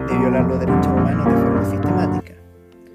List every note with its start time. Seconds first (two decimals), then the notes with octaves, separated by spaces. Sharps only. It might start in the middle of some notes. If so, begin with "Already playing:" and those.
Already playing: C2
0.10 B2 F#3
0.39 F1
0.68 F2 D3 G3
0.97 A#1
1.25 A#2 G3 A#3 C#4
1.55 G2
1.84 D3 F#3